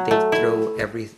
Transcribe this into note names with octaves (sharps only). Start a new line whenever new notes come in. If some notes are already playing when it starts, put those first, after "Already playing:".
Already playing: F#3
A3
E4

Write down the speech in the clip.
they throw every